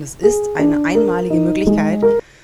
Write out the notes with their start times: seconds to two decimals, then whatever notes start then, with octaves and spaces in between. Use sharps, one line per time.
0.23 G#4
0.59 D4
0.95 A#4
1.30 D#4
1.67 G#3
2.02 A#4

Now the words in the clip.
Das ist eine einmalige Möglichkeit,